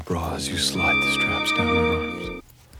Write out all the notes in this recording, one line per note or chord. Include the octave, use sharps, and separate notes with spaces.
C#2
D#4 D6
A#3
F2